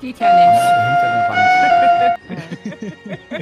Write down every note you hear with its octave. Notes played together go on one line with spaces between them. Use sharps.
F5
F5
F#5
F5